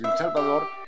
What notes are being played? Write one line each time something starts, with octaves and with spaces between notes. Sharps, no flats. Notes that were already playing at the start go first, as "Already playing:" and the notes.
E5
G4